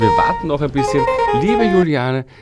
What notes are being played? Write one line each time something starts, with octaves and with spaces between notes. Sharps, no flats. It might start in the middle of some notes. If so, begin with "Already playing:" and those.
Already playing: A#4
G#4
C5
A#4
C5
A#4
G#4
G#4
F4